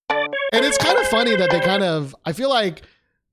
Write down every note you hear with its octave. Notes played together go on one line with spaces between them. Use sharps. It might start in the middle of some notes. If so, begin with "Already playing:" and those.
D3 D4 D5
C#5
A3 C5
C#5
G#3
C5
G3
G#3
G3